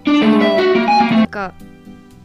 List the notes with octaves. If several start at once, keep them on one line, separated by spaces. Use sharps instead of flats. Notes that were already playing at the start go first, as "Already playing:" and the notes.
D4
A3
E5
F#4
A#3
G#5
A#3
A3